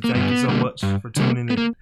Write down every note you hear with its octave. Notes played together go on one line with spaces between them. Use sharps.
A#3
G2 B3
D3 G3 A#3
G2
D3 G3 A#3
B3
A#3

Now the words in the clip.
Thank you so much for tuning in.